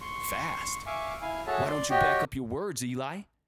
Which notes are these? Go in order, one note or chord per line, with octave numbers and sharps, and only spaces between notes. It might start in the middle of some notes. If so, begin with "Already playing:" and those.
C6 C#6
E5 F5 G#5 C#6 D6
E4 F5 G#5
F#4 G#4 A4 C#5 E5 A5
D5 C6
F#4 G4 C#5 D#5 G5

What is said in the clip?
Fast. Why don't you back up your words, Eli?